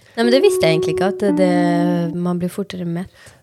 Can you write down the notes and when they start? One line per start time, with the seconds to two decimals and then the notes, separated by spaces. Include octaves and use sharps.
0.24 F#4
1.29 D4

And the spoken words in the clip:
Nei, men det visste jeg egentlig ikke, at det, man blir fortere mett.